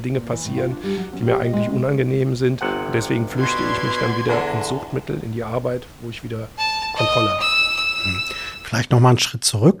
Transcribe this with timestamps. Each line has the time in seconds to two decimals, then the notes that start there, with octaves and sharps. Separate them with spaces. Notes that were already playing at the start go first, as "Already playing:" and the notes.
0.16 A#2
0.32 E3
0.45 A2
0.57 F4
0.71 D4
0.83 G3
0.97 F#3
1.13 C#4
1.26 G4
1.42 D#5
1.53 G#3
2.61 G1 C3 F#5
3.38 B2 D5 C6 G#6
4.28 E2 D3
6.58 A5
6.96 D#5
7.41 E6
7.76 E6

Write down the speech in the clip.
Dinge passieren, die mir eigentlich unangenehm sind. Und deswegen flüchte ich mich dann wieder ins Suchtmittel, in die Arbeit, wo ich wieder Kontrolle habe. Hm. Vielleicht noch mal einen Schritt zurück.